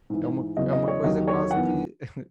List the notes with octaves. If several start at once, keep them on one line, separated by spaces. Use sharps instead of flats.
G#2 E3
E2 C#3 F#3 D#5
D#5
C#5
D#2 D#3 F#3 D#5
C#5
E2 D#3 F#3 F#5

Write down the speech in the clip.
É uma, é uma coisa quase que